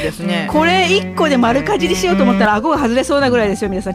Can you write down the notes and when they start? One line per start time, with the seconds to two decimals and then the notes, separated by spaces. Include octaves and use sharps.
0.20 G3
0.51 F#3
0.83 F#3
1.14 F#3
1.45 D#3
1.77 F#3
2.08 G3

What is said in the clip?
ですねこれ一個で丸かじりしようと思ったら顎が外れそうなぐらいですよ皆さん。